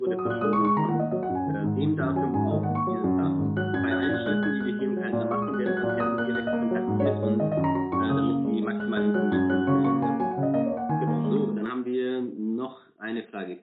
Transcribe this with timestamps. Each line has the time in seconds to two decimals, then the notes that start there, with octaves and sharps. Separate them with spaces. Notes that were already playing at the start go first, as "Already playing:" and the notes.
0.07 F#3
0.19 D#6
0.25 A#2
0.30 F#6
0.41 G#3 D#6
0.53 C#6
0.60 G#3
0.65 C#6
0.76 D#3 A#5
0.89 F#5
0.94 A#3
0.99 D#5
1.11 F#3 D#5
1.23 F#5
1.29 F#2
1.35 G#5
1.47 D#3
1.64 G#2
1.81 D#3
1.99 F#2
2.16 F#3 G#5
2.33 G#2 G#5
2.51 D#3 D#5
2.63 F#5
2.69 A#3
2.75 C#6
2.87 F#3
3.04 F#2
3.22 D#3
3.39 G#2
3.57 F#3 F#6
3.73 F#2 G#6
3.91 F#3 F#6
4.03 G#6
4.09 A#2
4.14 F#6
4.26 G#3 F#6
4.43 G#3 G#6
4.60 G#3 F#6
4.79 G#3
4.96 F#3
5.13 A#2
5.31 G#3 C#6
5.42 D#6
5.48 G#3
5.54 F#6
5.66 F#3 G#6
5.77 F#6
5.83 A#2
5.89 F#6
6.00 A#3 D#6
6.18 A#3 F#6
6.35 A#3 F#6
6.47 D#5
6.53 A#3
6.71 F#3
6.88 G#2
7.00 C#5
7.05 G#3 D#5
7.22 G#3 C#5
7.40 D#3 D#5
7.52 D#5
7.57 F#2
7.64 A#5
7.75 F#3 A#5
7.92 F#2 C#6
8.10 C#3 D#6
8.28 A#3
8.45 G#3
8.62 G#3
8.79 G#3 F#6
8.97 G#3 F#6
9.14 F#3 F#6
9.32 F#2 G#6
9.49 F#3 F#6
9.67 C#3 C#6
9.84 A#3 C#6
10.02 A#3 G#5
10.20 F#3 G#5
10.31 F#5
10.37 C#3
10.43 D#5
10.54 A#3 D#5
10.66 C#5
10.72 A#3 F#5
10.89 D#3 G#5
11.07 A#3
11.24 G#3
11.42 G#3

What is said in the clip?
wurde verschoben von äh, dem Datum auf dieses Datum. Bei allen Schritten, die wir hier im Kalender machen, werden Patienten direkt kontaktiert und äh, damit sie maximal informiert sind über die Änderungen. Genau. So, dann haben wir noch eine Frage.